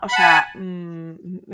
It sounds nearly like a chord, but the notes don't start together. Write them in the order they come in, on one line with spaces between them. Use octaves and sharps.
B5 F#5 A5 G#5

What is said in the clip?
O sea, mm,